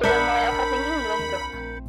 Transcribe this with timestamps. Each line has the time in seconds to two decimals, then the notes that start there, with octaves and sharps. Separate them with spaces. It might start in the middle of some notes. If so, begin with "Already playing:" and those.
0.03 D4 A#4 E5 B5 G6 C#7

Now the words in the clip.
Udah mulai overthinking belum tuh?